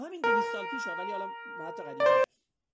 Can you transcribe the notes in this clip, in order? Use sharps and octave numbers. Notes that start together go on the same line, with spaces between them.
A#4
D5
C5